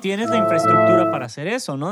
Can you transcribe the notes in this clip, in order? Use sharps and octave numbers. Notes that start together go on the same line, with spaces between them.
A2 F3 E5
A2 F3 E5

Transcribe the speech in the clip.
tienes la infraestructura para hacer eso, ¿no?